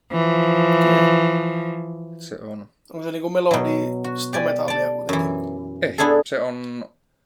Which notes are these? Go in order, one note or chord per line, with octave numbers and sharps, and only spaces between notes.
E3 F3
B2 F#3
F#4
G4 D5 G#5
D5 A5
F#2 E3
B3 D4 E4 G#4 A4